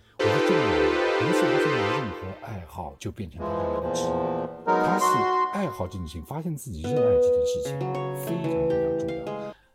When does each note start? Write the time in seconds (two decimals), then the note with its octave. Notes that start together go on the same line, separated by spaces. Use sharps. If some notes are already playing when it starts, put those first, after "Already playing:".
0.19 D#4 F4 G4 A4 B4 C5
3.39 E3 F3 G#3
3.81 E2 A#2 F3
4.67 F#3 G#3 B3 D#4 A#4
5.01 F#4 C6
6.84 B3
6.96 D#5
7.65 C#3
7.81 F#3
7.95 C#5
8.27 A3
8.44 E3
8.70 G4
9.08 F5
9.27 G#3